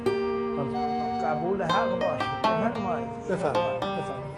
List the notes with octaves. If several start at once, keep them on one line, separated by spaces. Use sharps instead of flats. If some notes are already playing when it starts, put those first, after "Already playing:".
G4
F#5
C5
D#5
G4
A3
A#3
F3
G3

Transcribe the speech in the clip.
قبول حق باشه. بفرمایید. بفرمایید.